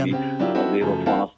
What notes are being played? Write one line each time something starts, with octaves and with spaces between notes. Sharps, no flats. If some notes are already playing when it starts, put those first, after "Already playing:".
C#3 C4 G4
F#3 D4 E4 F4 G4 A#4
C4 D#4 E4 F#4 A4
F#2 C#3 F3 A3
A#3 C4 E4 F5 F#5 A5